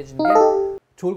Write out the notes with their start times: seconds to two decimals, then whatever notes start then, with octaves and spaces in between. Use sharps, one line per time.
0.19 D#4
0.25 F5
0.30 D#5
0.35 A4
0.41 G4